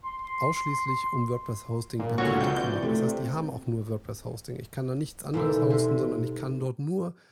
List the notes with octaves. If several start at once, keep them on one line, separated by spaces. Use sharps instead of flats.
C6
A#2
C#2 A#2 D3 F#4 C#5
C#2 C3 E3 F3 G6
D5
C3 A3
G#2 B2 D3 E3 C4
C3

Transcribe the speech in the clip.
ausschließlich um WordPress-Hosting-Pakete kümmern. Das heißt, die haben auch nur WordPress-Hosting. Ich kann da nichts anderes hosten, sondern ich kann dort nur